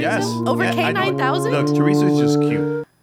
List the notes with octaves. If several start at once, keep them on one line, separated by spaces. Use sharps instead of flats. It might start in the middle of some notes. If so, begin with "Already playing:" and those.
Already playing: A#2
D4
E4
F4
C#3
D3
A4
A#4